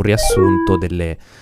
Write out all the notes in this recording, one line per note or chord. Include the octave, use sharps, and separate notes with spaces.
D#5
G5
A#4
F#4
E4